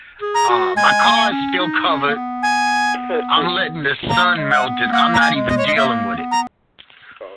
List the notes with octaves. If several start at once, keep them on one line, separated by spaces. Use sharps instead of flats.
G#4
A#5
F#4
G#3 G#5
A#3
C#4
D#4
C#4
A#3
B3
G#5
A#3 A#5
G#3
F#5
B3
A#3 F#5
A#5
G#5
G#3
D#5
C#5
D#5
A#3 E5
B3
A#5